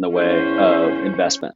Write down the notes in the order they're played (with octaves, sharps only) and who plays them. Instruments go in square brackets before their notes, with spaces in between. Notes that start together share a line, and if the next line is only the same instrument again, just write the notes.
[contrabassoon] E2 [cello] C#4 [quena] C5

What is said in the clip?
the way of investment.